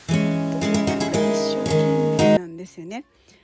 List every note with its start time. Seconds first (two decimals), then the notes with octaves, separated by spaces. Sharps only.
0.08 E3 G#3 C#4
0.61 E3 G#3 C#4
0.74 E4
0.87 D#4 F#4
1.00 E4 G#4
1.14 D#3 G#3 C#4 E4
1.66 D#3 G#3 C#4
2.19 D#3 G#3 D#4 F#4